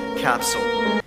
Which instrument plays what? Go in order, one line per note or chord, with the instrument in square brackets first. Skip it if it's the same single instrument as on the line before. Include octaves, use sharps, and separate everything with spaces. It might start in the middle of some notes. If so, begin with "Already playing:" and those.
Already playing: [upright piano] A3 B3 C#4 [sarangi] A#4
[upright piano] C4
[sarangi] A#4
[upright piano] B3
A#3
A3
G#3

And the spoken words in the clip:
capsule.